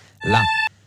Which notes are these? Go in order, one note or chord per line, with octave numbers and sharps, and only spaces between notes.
A5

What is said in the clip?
la